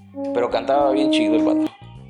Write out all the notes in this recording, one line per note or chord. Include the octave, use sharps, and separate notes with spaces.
C#4
D#4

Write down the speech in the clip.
Pero cantaba bien chido el vato.